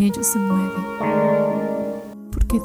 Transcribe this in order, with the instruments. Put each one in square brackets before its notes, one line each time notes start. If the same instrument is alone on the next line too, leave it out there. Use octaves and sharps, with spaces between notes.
[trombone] A#4
[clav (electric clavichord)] D#3 G#3 A3 [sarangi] D5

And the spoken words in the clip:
ellos se mueve. Porque